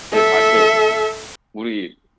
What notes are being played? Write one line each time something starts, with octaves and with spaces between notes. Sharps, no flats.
A4 E5